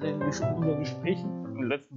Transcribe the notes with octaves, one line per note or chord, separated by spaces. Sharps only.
G3 B4
E2 C5
B2 E5
C4 D5
C3
F3
C4
A2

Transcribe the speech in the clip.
in, in unseren Gesprächen in den letzten